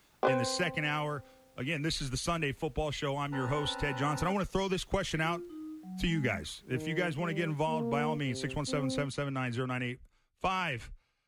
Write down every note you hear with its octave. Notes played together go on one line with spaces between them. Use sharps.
C4 B4 C5
C4 C#4 B4 A5 A#5
F4
D#4
F#3
G#3
D#3
G3
A#3
C3
C4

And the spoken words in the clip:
in the second hour. Again, this is the Sunday Football Show. I'm your host Ted Johnson. I want to throw this question out to you guys. If you guys want to get involved, by all means, 617-779-0985.